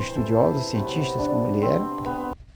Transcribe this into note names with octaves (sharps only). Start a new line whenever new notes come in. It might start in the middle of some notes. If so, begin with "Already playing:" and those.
Already playing: C3 E3 C5
A4
B4
C3 F#3 B3 C5
D4
C4
B3